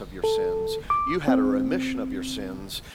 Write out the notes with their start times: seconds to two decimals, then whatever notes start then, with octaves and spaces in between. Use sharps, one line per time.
0.24 A4
0.90 D6
1.28 C4